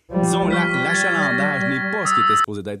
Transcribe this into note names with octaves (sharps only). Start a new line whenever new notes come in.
F3 G3
G3 C#6 F6 B6
G#6 A6
A#6
D#6 E6 A6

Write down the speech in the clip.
disons, l'achalandage n'est pas ce qui était supposé d'être.